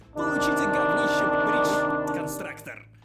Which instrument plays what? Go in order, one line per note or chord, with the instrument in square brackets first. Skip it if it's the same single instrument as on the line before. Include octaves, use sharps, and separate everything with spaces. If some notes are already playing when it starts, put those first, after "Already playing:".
[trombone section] C3 D#3 D4